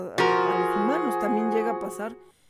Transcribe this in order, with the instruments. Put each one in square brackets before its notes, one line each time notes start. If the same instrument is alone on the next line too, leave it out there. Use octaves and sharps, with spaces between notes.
[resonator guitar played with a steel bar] F3 A#4 [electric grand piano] F#4 [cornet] G#4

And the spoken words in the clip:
a los humanos también llega a pasar